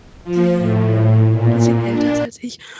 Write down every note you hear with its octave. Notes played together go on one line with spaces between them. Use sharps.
F3
A2
A#2
D4